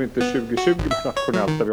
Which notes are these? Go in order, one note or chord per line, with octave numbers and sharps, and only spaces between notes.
B3
F#4
A1
E5
C#5
F#3
D#3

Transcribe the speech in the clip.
inte 2020 var rationellt där vi